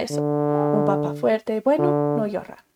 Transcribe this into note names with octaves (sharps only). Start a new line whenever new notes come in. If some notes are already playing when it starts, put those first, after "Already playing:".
D3
D3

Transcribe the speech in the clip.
eso? Un papá fuerte, bueno, no llora,